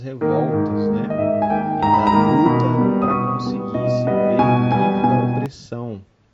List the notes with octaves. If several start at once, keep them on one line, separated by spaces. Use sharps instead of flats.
D#3 A#3
G#2
D#3 A#3
D#5
G#2 E5
G#5
D#3 A#3 G5
G#2 A#5
B5
A#5
D#3 A#3
B2 B5
G3 B3
D#6
B2 C#6
G3 B3
B2 D#5
G3 B3 D#5
B2 G#5
G3 B3 G#5
B2 G#5